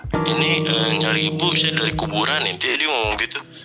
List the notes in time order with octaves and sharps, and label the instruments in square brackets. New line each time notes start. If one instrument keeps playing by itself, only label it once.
[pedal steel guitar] D#3 A#4 D6 [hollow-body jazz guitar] E3 F#3 D4